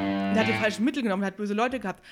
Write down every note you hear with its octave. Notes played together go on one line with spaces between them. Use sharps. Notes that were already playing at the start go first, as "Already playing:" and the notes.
Already playing: G2
A2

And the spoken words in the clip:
der hat den falschen Mittel genommen, der hat böse Leute gehabt.